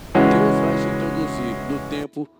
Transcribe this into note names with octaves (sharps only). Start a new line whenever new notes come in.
C#3 E3 G#3 C#4 F#4